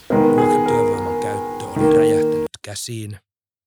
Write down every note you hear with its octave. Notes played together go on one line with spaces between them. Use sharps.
D#3 G#3 B3 A#4
G#4
A#4
A#4
D#3 A#3